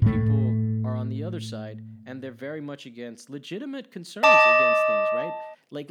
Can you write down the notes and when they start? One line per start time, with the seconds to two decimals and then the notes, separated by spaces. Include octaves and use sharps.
0.02 A2 A3
4.23 D#5 A5 D6